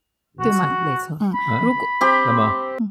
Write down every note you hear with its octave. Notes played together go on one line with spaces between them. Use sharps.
F#4
B5
C4 G4